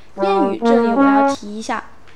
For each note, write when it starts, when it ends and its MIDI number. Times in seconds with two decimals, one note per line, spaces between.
0.18 0.49 55
0.63 0.96 58
0.97 1.32 61